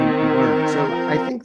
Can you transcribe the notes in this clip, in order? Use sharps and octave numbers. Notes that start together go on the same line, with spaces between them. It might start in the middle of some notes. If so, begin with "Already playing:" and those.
Already playing: D#3 C4
A#4
F3 C4